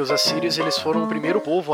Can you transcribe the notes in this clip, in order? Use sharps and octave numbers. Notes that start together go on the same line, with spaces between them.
A#4 C5 D#5
C#2 G#2 F3 A#3 C#5 A5
G4 G#4 C#5 F#5 C6
F#2
A3
C4 C#4 D#4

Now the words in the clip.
os assírios, eles foram o primeiro povo